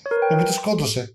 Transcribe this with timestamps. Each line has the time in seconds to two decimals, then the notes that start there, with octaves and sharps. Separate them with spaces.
0.06 C#5
0.11 A#4
0.17 B4
0.22 G5